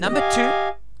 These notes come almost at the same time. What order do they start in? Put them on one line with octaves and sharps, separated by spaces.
D#5 G4 F5 G#5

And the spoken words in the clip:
Number two,